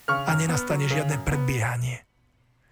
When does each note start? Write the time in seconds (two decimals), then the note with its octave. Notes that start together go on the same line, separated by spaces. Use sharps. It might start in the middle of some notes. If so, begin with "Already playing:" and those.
0.08 C#3 C#6 F6
0.29 F#2
0.49 B3
0.70 F#3
0.90 C#3
1.11 F#2
1.31 B3